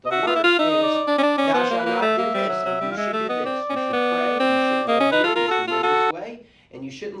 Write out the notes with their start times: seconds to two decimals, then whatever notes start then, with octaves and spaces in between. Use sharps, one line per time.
0.06 D#5
0.11 F#4 E5
0.27 F4 E5
0.36 E4
0.43 F4 F5
0.59 D#4 E5
0.71 D#5
0.83 D5
0.95 D5
1.08 D4
1.18 C#4
1.23 D4
1.38 C#4
1.48 C#5
1.54 B3 C5
1.71 A#3
1.78 B4
1.86 A#3
2.02 A3 E5
2.18 A#3
2.35 G3
2.49 F#3
2.66 F#3
2.81 G3
2.91 F5
2.97 G#3 E5
3.13 A3 E5
3.29 B3 D#5
3.44 C4 D5
3.70 C#4
3.76 C4
3.93 B3
4.40 C4
4.88 A#3 D#5
5.00 C#4
5.11 D#4 B4
5.24 F4 A4
5.36 F4 A#4
5.48 F#4 A4
5.68 F4 A4
5.83 F#4 A4